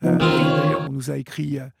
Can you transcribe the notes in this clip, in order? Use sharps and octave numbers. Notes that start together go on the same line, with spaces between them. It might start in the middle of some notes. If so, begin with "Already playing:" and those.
F3 B3 D#4
D#3 C4 F4 A#4
C#5